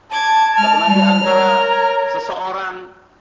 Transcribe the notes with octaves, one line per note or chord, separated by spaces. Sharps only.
A5 D6 G#6
G#3 F6 F7
G3
A#4 C#5